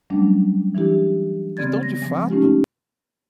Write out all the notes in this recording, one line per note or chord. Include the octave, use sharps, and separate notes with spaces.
F#3 G3 A3 C#4 D4
E3 D4 E4 G4
C#3 B3 C4 D5 G#6 A6
A#6
F3 G#3 C4
A3 C#4 D#4 F4 G4